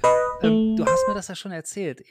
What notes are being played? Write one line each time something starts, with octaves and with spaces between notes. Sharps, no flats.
B4 D#5
A3
C5